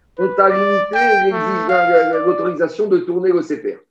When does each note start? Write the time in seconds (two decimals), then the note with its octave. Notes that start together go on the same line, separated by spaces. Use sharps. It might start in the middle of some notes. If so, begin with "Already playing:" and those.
0.18 B4
0.49 D5
0.94 G5
1.32 A3
1.69 F5
2.13 D5